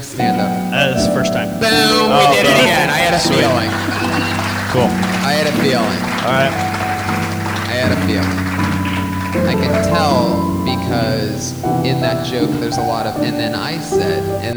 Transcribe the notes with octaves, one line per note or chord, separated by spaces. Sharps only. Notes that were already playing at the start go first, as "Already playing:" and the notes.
A2 F#3 B3 D4 F#5
G5
D5
A2 F#3 B3 D4 E5
D5
E5
D3 A3 D4 F#5
B4
C5
B4
D3 A3 D4 E5
A5
G5
G5
G2 E3 B3 E4
G2 E3 B3 E4
A2 F#3 B3 E4 F#5
A2 F#3 B3 E4
G2 E3 A3 E5
F#5
F#5
G2 E3 A3
F#2 D3 A3
F#2 D3 A3 B5
B5
F#2 E3 A3 E4 C5
A4
D5
E5
C6
F#2 E3 A3 E4 B5
B5
B5
G5
C3 E3 B3 D4
C3 E3 B3 D4 F#5
E5
D3 A3 D4
G5
F#5
D3 A3 D4 D5
G2 E3 G3 G4
D5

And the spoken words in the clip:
stand up? Uh, this is the first time. Boom! Oh, we did it again. I had a Sweet. feeling. Cool. I had a feeling. All right. I had a feeling. I can tell because in that joke there's a lot of and then I said and